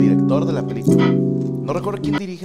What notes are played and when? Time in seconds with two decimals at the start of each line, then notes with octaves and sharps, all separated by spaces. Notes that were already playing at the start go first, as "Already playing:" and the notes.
Already playing: C#3 G3 C#4 F#4
0.86 C#3 F#3 B3 E4 G4
2.03 D3